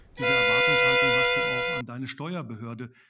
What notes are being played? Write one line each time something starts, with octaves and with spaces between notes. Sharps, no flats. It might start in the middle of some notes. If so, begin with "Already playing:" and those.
B4 F5